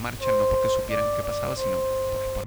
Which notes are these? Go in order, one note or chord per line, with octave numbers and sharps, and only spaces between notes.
C5
D5
D5
C5